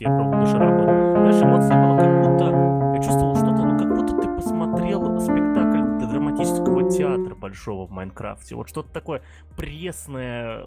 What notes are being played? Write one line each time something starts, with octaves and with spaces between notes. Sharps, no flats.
C#3
G#3
F3
F3
G#3
C#3
C#3
F3
C#3
C#3
C#3
C#3
A3
D4
F4
F4
A3
F3
A3
D4
A3
A3
D4
F3
F#3